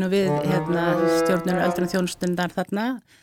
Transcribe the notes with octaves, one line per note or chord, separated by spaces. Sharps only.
D3
D#3
E3
F3
E3
F#3
F3